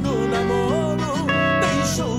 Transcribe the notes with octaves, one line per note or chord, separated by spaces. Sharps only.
G4
C#5 E5